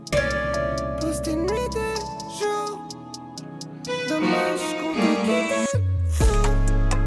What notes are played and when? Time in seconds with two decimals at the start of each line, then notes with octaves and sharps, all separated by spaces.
0.13 C2 A#2 D#3 C#4 D5
3.87 B4
4.20 F3 A#3 F#4
4.58 D#4
4.92 G3 A3 A#3 G#4
5.24 A3 E4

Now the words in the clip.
Poster nuit et jour. Dommage qu'on t'ait quitté, fou.